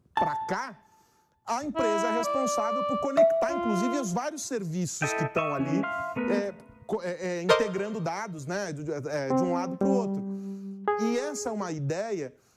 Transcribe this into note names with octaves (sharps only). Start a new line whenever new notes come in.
A5
E4
D5
E5
F4
E4 A4 D#5 E5 G5
D#5 E5 C#6
E3 C#4
E5 F5 C6 F6
A3 B3 A#4 B4
A4 A#4 C5 D#5 C6 D6
C4
G3
G#4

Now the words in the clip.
para cá, a empresa é responsável por conectar, inclusive, os vários serviços que estão ali, é, é, é, integrando dados né, de, é, de um lado para o outro. E essa é uma ideia